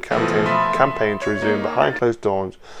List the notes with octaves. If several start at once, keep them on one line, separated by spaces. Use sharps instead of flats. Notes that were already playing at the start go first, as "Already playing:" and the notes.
B2 E3 F3 A3
E5 B5 C6 D#6 A6 B6
C#5
A#3 D#4
A6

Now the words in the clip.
campaign, campaign to resume behind closed doors,